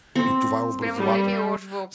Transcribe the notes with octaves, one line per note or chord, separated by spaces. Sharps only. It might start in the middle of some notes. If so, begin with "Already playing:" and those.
C4
G3